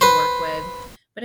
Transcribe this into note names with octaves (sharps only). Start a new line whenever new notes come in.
B4 C5